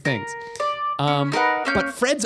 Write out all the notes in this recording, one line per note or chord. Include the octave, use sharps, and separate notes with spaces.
A#4
D5
C#4
D#4 A#4 B4 F#5
A#3 C#4 G6